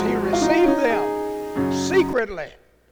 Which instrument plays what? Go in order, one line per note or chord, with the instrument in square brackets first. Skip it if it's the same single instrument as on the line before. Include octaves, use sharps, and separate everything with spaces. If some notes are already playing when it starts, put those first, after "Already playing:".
Already playing: [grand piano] G#1 G#2 F3 G#3 [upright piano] F#4
[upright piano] F#4
F4
D#4
F4
C#4
D#4
G#4
[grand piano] F#2 C#3 F#3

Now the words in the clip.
He received them secretly